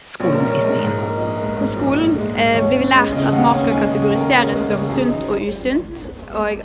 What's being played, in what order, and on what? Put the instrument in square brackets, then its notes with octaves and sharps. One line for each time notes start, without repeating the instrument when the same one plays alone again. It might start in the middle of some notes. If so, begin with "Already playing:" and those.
[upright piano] A#1 C#5
A#4
A#1
C#5
G#3
A#4
G#2 A#4
A#1 A#4
A#1 D#5
G#3 A#4
G#2
A#1
A#1
G#3
G#2
D#2 C#5
C#4
G#3
C#3 D#5
D#2 F#5
C#4
G#3 G#5
D#5
C#3
D#2 A#4
C#4 A#4
G#3
C#3
F#2 G#4
D#4